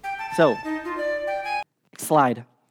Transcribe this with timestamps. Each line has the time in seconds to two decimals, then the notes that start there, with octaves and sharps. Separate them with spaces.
0.04 G5
0.19 A5
0.30 A5
0.64 D#4
0.85 F4
0.97 D5
1.27 G5
1.44 G#5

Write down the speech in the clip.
So, slide.